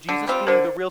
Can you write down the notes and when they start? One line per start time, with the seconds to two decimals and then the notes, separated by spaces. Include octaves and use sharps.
0.09 D3
0.27 G3 C4 F4
0.47 D3 A#4 C5